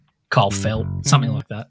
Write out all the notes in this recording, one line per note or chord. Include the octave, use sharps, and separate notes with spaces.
G2
F#1
C#3